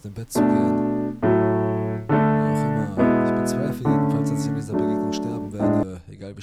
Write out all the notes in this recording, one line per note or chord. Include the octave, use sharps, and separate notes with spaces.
B2 A3 D4
A2 F#3 A3
D3 A3 D4
B2 G#3 B3 E4
D3 A3 C#4
F#3 A3 D4
A2 G#3 D4